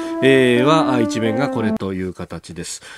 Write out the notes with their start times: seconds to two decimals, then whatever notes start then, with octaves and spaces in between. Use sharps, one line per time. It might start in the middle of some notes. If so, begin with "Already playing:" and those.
Already playing: E4
0.56 D4
1.25 C4
1.60 A3